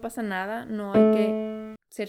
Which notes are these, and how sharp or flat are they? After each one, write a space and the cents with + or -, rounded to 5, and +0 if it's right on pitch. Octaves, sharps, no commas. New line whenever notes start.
A3 -20